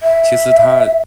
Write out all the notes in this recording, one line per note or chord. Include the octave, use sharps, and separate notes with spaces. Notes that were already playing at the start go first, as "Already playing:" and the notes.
E5